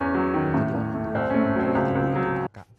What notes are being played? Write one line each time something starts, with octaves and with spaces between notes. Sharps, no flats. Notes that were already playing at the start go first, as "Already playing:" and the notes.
Already playing: E2 C#4
F#3
D#3
A2
A2
A3
C2 C4
A3 C#4
F#3 C4
C#2
C#2
F#3